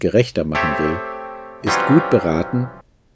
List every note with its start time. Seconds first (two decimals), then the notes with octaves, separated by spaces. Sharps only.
0.55 A3 C4 G4 C#5 E5
1.67 E3 F#3 G3 C4 C#4 F4